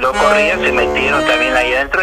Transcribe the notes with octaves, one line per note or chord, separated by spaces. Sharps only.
G#3
D2
D#4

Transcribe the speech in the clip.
lo corría se metieron también ahí adentro